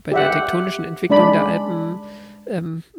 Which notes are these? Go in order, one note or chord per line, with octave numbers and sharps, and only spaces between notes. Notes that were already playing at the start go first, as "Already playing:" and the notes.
G4 E5 F#5
G#3 D4 D5 B5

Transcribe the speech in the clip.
bei der tektonischen Entwicklung der Alpen, ähm,